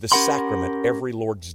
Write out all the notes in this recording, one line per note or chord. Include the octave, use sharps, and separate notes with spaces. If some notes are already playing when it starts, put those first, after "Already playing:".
C#4 G4 A#4 F#5 B5 C6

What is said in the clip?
the sacrament every Lord's